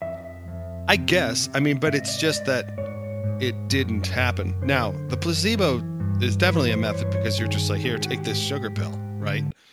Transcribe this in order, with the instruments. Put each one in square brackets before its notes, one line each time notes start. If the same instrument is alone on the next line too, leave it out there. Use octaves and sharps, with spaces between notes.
[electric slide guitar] F2 E5
F2
C3
C3
G#2 E5
D#5
D5
D#5
G#2 D5
G#2 C#5
G#2
F#2
F#2
D3 C5
F#2
E3
G2
E3 B4
C5
C5
G2 C#5
C#5
D#3 G#4
G#2 G#4
G4
F#4
G4
G#2
G#2
D3